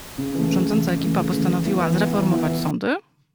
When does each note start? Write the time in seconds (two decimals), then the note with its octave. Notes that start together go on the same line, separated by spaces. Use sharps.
0.18 C#3
0.35 E3 A3
0.51 C#3
0.67 E3 A3
0.84 C#3
1.00 E3 A3
1.16 C#3
1.33 E3 A3
1.49 E3
1.65 B3 E4
1.82 E3
1.98 B3 E4
2.15 E3
2.31 B3 E4
2.47 E3